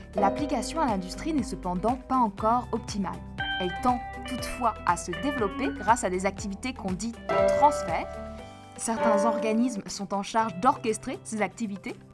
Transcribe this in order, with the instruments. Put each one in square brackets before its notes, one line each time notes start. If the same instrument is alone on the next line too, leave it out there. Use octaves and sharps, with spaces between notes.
[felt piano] C4 B4 D#5
[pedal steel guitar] G5
G4
D5
E5
D5
C#4
F#6
[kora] G3 F5 [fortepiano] G4 E5
[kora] G#3 C#4 D4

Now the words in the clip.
l'application à l'industrie n'est cependant pas encore optimale. Elle tend toutefois à se développer grâce à des activités qu'on dit de transfert. Certains organismes sont en charge d'orchestrer ces activités